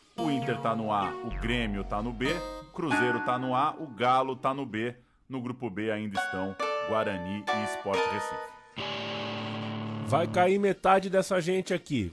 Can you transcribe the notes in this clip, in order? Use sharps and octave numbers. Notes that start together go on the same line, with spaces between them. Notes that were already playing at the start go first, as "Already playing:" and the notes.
A#3
C#3
F#4
F#1
D#4 C5
D4 D#4 F#4 G#5
C#5 F#5
A4 D5
E4 F#4 D5 A5
A#4 B4 D#5 A5
A2 D3 G4 D5 G#5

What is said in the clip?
O Inter tá no A, o Grêmio tá no B, Cruzeiro tá no A, o Galo tá no B. No grupo B ainda estão Guarani e Sport Recife. Vai cair metade dessa gente aqui.